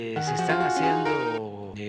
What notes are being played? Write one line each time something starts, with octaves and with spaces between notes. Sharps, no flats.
D#3 F#5
G#4
F3 F#4
F4
F#4
C#4
G#4
D#4
D#4 A#4